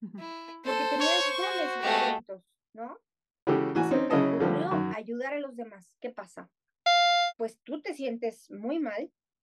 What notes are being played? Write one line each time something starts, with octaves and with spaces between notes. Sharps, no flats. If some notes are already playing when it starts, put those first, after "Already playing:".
E4
A4 C5
C#5 C#6
F#4
G#3 A3 G4 F5
C#3 E3 G#3 F#4 G4 A4
A1 E3 F#4 G#5
C4 C#4 D#4
C#3 F#3 C#4 E4 D#5 A5
D3 F3 G3 A3
F#2 D#3 F#4
F5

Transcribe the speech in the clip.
Porque tenías dones y talentos, ¿no? Y se te ocurrió ayudar a los demás. ¿Qué pasa? Pues tú te sientes muy mal